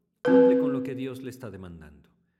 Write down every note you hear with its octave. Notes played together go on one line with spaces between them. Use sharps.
C4 B4